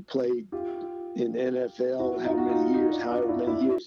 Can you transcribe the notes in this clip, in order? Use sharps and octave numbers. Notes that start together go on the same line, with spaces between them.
F4 G4
E4 F#4
D#4 F4
F#4
D#4 F4
D#4
D4
D4
F4
D4 E4
D4 E4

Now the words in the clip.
played in NFL, how many years, however many years